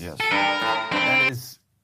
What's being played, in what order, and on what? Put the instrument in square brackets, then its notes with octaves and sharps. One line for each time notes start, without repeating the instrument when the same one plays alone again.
[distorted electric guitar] A4
[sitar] G2 [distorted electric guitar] A#4
[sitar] A2
[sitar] G2 [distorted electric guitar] C4